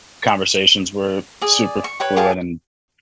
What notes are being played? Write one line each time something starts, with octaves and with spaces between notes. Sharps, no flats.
G#4 D5
C#6
G4 B4 C#5
G4 G#4 F5 A5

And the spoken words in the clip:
Conversations were super fluid, and